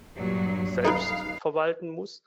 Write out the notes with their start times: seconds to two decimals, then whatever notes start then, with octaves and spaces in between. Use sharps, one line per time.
0.15 G2 A#2 F#3
0.85 D#4 G#4 B4 F5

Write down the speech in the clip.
ähm, selbst verwalten muss.